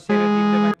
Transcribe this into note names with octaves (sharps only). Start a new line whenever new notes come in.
G#3